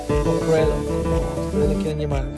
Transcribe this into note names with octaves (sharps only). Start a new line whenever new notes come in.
D3
E3
E3
D3
E3
E3
E3
E3
G3
G3
G3